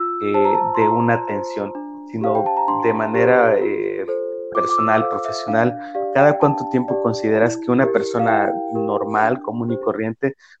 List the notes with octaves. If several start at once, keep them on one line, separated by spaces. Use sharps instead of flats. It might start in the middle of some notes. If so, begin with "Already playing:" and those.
Already playing: F4 E6
C5 A5
A#5
A5
C6
F4 A#5
C5
D4
G4 C5 F5
G5
A5
A#5
D4 C6
G4 C5
F4
A4 C5
F4 D6
D6
E6
A4 C5 F5
E5
D4 F5
G4 D5 F5
G5
D4 A5
G4 D5
E4
G4 A#4
F5
E4 G5
G4 A#4
D4
G4 C5